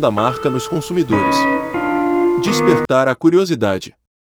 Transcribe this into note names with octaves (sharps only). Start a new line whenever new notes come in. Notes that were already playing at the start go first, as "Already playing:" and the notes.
A4 E6
C#4 D#4 B4 C#5
D4 F4
D#3 A#3 B3